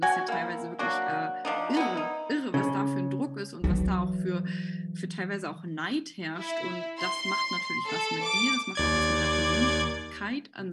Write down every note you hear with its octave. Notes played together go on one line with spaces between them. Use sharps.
F#4 G#5
A#3 E4
F#3 A#3 D4 F#4
F3 D4 D#4
B3 D#4 E4
D#4
C#3
E3 F#3
E4
C6
A4
D6
D#2 D5 G#6